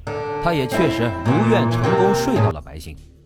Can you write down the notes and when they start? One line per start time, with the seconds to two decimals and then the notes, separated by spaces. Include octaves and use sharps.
0.07 D3
0.72 C4 E4
1.26 A#2 E3
1.71 E3
1.83 C3 A#3 C4
2.36 A2 G#4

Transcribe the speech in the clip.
他也确实如愿成功睡到了白欣，